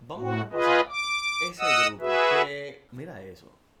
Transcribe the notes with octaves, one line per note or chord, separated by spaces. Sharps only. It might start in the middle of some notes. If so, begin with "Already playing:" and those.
A2 F#4
F4 G#4 B4 D#5
D6
D#5 F#5 D#6 E6
F#4 G#4 B4 E5